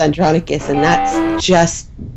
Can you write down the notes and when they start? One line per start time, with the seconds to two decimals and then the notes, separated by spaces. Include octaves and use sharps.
0.61 C2 G#2
0.75 B4 G5
1.11 G#2 E4 C#5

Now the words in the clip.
Andronicus, and that's just